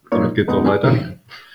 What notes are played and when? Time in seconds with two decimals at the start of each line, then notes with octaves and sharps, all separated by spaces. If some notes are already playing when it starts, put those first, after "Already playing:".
0.12 A#2 A#3 D#4 C#5
0.48 E2 B2 G#3 B3 D#4 B4
0.66 G#4
0.84 D#3 A#4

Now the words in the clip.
Damit geht es auch weiter.